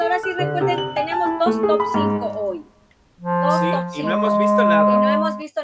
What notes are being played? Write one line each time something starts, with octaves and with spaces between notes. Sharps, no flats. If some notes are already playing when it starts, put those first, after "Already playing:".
A4
F#6
D3
C3
F#7
G#5
A5
E4
A3
G#4
B5
G#2
F3
G#3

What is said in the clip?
ahora sí recuerden, tenemos dos top 5 hoy. Dos Sí, top y no 5. hemos visto nada. Y no hemos visto